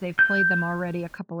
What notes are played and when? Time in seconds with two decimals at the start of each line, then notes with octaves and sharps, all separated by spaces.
0.19 G6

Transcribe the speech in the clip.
they've played them already a couple